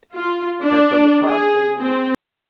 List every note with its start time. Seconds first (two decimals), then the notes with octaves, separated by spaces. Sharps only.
0.14 F4
0.63 D4
1.25 G#4
1.80 C4